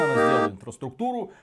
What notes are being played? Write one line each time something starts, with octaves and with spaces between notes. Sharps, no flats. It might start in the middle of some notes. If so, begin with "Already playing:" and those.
Already playing: A#4
A#3 D#4 G4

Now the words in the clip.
она сделала инфраструктуру,